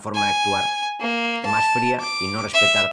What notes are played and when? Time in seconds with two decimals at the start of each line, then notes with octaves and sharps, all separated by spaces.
0.15 G#5
1.01 A#3
1.46 A5
2.00 D6
2.54 E5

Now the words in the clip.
forma de actuar más fría y no respetar